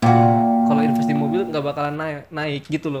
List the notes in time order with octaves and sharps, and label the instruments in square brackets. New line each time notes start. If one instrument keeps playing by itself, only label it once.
[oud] A#2 F#4 [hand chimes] A#3 F5 G5